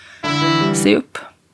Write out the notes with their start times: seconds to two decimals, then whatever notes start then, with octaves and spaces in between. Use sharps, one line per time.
0.24 D3 E4
0.42 E3
0.61 G3